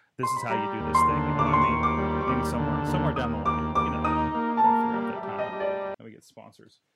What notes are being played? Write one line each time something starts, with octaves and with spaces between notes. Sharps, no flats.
C6
B5
G3 A#5
D#2
C6
D3
D#2 D6
C#6
C6
C#6
D#2
D6
G3
C#6
D#2 D6
D3
D6
D#2
D#2 D#6
D#2 D6
D#2 D6
D#4 D#6
A#3
A5
A#3 A#5
G3 A#5
E5
G3
D#5
G3
D5